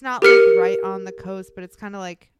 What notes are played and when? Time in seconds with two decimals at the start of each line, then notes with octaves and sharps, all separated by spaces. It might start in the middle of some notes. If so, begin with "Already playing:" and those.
0.22 G4 A#4 F6 C#7